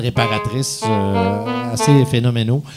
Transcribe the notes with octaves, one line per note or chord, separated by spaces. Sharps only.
G#3
A3
A#3
B3
A3